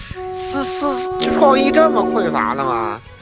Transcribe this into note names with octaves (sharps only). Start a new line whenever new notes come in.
F#4
F#4
D#2
F4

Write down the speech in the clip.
思思就创意这么匮乏了吗？